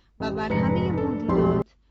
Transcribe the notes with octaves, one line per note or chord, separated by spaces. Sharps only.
A1
F1 G#2 B4 A#5 C#7
D4 A4
E1 A#1 F2 G4 C6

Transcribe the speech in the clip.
و بر همه موجودات